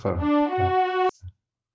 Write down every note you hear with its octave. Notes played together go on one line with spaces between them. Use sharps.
D4
F#4